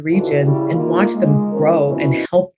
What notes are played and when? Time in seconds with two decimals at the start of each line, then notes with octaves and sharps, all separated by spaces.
0.11 D#2 D3 E3 F4 F#4 A4
0.43 C#3 G3 E4
0.74 A#3 D#4 F4
1.15 G#3
1.53 D#3 F3 C#4 A#4
1.87 F2 B2 D3 F#3 C#4 E4